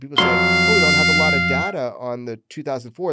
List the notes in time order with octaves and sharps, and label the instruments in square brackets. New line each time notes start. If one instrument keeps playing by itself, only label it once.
[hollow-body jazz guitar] F2 F#3 C6 [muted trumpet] F5